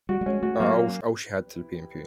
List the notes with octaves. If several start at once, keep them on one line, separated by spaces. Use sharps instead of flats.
G3 F#4
G3
G#3 C#4
A3 F#4
F#3 A#3
C#4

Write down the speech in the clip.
أو أو شهادة ال PMP.